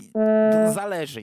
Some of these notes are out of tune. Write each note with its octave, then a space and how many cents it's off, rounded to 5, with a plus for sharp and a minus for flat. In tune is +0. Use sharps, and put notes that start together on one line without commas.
A3 -20